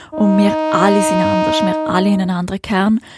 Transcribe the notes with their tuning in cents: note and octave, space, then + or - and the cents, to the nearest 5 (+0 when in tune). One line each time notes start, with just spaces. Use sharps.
D#4 +5